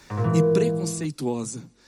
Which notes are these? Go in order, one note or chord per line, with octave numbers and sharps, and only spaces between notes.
G#2
A#2
E3